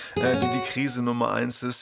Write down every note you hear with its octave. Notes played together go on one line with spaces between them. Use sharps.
G#4
F#4
C#4
F#4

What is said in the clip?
äh, die die Krise Nummer eins ist.